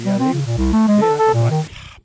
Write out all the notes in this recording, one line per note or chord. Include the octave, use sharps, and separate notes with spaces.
G3
C4
C#3
A#2
C2
A3
G#3
A4
A4
A#2
D#3